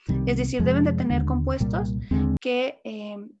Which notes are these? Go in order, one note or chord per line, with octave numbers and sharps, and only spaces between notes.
C2 C3 D#3 G3
F2 C3 F3 G#3
D#2 D3
C2 A#2 G3 A#3
D#2 D3 G#3 C4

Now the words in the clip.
Es decir, deben de tener compuestos que eh,